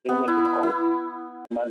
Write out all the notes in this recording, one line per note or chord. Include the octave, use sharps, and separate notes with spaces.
B3
E4
E4
E4